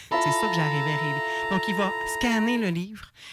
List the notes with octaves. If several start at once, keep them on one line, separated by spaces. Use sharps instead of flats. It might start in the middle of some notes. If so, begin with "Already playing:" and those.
E4 F4 A4 E5 A#5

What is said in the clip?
C'est ça que j'arrivais à rêver. Donc, il va scanner le livre.